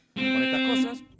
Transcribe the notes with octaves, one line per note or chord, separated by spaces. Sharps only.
C4